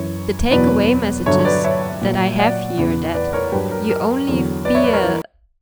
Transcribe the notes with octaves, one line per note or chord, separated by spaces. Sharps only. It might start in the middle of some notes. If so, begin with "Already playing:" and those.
Already playing: F#2 E3 C#5
E2 B2 F#3 B4 D5
G2 D3 F#3 C#5 E5
C#5
B4 D5
C#5 E5
A#2
F#3
D5 F#5
E2 C#3 E3
B4 D5
A#4 C#5
G2 F#3 G4 B4
A#4
A#4
E2 D3 F#3
B4 D5
C#5 E5
B4 D5
A#4 C#5
E3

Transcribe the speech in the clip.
the takeaway message is that I have here that you only feel